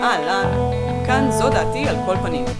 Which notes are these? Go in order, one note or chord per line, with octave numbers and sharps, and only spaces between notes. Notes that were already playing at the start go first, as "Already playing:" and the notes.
Already playing: B3
A3
B3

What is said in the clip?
אהלן, כאן זו דעתי על כל פנים.